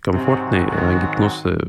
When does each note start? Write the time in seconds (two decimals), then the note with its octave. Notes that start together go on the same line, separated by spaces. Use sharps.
0.13 G#2 C3 F#3 C4 F#4
0.70 D#3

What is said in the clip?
комфортный, гипноз